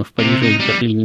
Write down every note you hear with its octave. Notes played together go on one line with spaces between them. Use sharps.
C3
D#4
G3